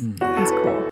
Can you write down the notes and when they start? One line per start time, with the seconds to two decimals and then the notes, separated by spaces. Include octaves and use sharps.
0.21 E2 F#4
0.37 E3 A4
0.52 B4
0.62 E3 E5